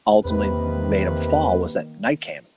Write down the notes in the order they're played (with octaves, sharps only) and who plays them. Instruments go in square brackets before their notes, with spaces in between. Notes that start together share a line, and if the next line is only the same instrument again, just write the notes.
[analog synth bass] E2 [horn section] C3 B4 [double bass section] D#3 A#3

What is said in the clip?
ultimately made him fall was that night came